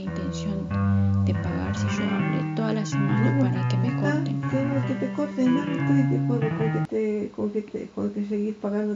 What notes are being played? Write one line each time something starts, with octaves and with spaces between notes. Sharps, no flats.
E2
G2
E2
E2
G2
G#2
G3
G#3
G3
D#3
C#3
B2
B2
C#3
C#3
B2
A#2
B2
G3
E3
G3
E3
C#3
D#3
E3
D#3